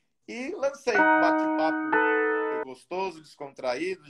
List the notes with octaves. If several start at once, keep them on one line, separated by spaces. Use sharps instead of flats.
D#4 F#5
A4 B4